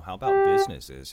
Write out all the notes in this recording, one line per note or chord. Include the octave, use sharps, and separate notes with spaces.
G4